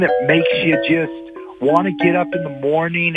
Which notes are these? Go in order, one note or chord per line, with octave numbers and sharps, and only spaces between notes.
B4 D5 F#5
C#5 E5
B4
D5
E4 C#5 E5
E4
F#4
D4
D4 E5 G5
C#5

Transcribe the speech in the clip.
that makes you just want to get up in the morning